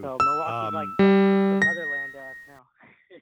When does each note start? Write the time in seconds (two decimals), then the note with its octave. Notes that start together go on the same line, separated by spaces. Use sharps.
0.20 E6
0.99 G3
1.62 A#6